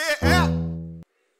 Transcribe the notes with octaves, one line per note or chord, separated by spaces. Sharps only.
E2